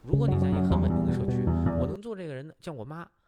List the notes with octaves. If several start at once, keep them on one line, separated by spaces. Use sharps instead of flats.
C#3
F#2 F#3
F#3
F#2 F#3
E2 G3
E2
B2
B2
E2
E2